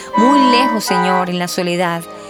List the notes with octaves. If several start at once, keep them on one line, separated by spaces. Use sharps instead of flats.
G#3 A3 D#4 C#5 D5 B5
G#4 F#5 G5 A#5 B5